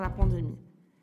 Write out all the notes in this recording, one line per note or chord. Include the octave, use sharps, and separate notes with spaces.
C3
B2